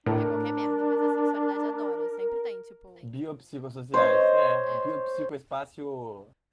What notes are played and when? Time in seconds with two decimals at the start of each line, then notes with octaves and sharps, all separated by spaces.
0.06 A2 D4 A#4
3.94 C5 C#5 D#5